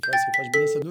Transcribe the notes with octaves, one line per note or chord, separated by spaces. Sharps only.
G6
G5 A6
B6
A4 B6